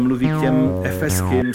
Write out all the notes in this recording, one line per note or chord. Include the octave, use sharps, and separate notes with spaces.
D#3
F#2
F#2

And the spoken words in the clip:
mluví k těm efeským